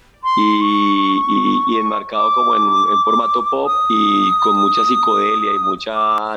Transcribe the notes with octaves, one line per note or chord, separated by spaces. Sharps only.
C6
C#6
D6
D#6
D6